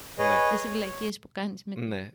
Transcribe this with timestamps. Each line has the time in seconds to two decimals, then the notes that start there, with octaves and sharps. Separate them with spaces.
0.19 G#4 B4 C#5 D#5
0.59 C#5